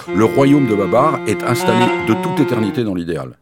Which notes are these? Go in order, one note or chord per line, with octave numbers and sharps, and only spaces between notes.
F3
F#3
F#3
F3
F#3
F3
D#3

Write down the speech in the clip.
Le royaume de Babar est installé de toute éternité dans l'idéal.